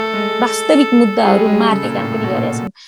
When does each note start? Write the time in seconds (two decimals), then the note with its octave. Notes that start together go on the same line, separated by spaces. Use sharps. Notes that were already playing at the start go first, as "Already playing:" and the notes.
Already playing: A3 A4
0.14 G#3
1.24 G3 G#4
1.32 G#3
1.38 G3
1.46 G#3
1.53 G3
1.68 C#3 A4
1.83 A#2
1.98 A2
2.12 A#2
2.24 B2
2.35 A#2